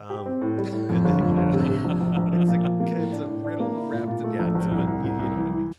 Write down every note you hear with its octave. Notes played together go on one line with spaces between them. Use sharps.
G4
C4
A2
G3
A2
F2
G1
F2
G1
C3
C3
A#1
A#1
A#1
F3
A#2
F3
A#3
A2
D4
A2
D4
A#3
E4
A#2
A#2
A3
A#1
A#1
C2
C2
C2
C2
E3
E3